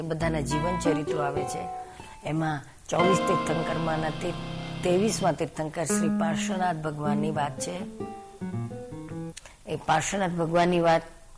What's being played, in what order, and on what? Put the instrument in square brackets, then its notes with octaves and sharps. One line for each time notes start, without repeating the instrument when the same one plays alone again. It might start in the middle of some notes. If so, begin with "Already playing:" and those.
[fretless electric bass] A#1 A#2
[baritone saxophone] E4
[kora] D4 [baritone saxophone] G4
[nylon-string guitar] F#4 G4 B4
F#4 A4 C5 F#5 G5
A5
[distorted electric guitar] C3 E3 [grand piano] A#3 C4 D#4 [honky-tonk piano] C5 F5 [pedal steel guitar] C6
[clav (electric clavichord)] G#3
[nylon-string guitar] G#3
C3
C4
A3
G4
F#3
A#2
B3
D#3
E3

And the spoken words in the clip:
બધાના જીવન ચરિત્રો આવે છે. એમાં ચોવીસ તીર્થંકરમાંના તે ત્રેવીસમાં તીર્થંકર શ્રી પાર્શ્વનાથ ભગવાનની વાત છે. એ પાર્શ્વનાથ ભગવાનની વાત